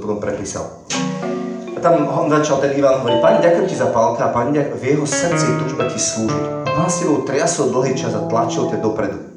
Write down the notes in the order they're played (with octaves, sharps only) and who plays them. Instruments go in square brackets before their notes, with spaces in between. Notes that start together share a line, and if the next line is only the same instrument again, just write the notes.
[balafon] D#3 F#3 C4
A#3 F#4 C#5 E5 F5
F4
[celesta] E4 D5 A5 F#7
[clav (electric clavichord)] C#4
D#3
E5
D3
C5
[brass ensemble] E3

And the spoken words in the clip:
potom prepísal. A tam on začal ten Ivan hovoriť, pani, ďakujem ti za pálka pani, v jeho srdci je túžba ti slúžiť. A pán s tebou triasol dlhý čas a tlačil ťa dopredu.